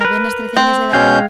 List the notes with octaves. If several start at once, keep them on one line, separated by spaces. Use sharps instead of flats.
A#4 B4
C4
B2 G#3 C#4 F5 G5 G6